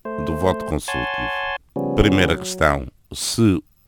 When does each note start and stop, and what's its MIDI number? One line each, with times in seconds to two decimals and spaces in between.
0.05 0.71 57
0.05 0.71 72
0.88 1.56 73
0.88 1.56 78
0.88 1.56 80
0.88 1.56 81
0.88 1.56 84
1.76 2.32 49
1.76 2.32 53
1.76 2.32 55
1.76 2.32 59
1.76 2.32 61
2.35 2.61 54